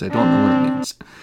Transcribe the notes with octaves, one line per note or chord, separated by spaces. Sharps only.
C4 D4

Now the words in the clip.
I don't know what it means.